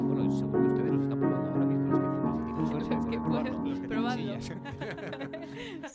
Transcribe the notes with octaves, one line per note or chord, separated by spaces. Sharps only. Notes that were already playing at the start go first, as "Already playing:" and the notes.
Already playing: C#2 C#3 A#3 F#4
C#2
C#3 A#3 F#4
C#3
F#3 D#4 F#4
C#3
F#3 D#4 F#4
D#2
D#3 A#3
D#2
D#3 A#3
F#2
C#3 A#3 C#4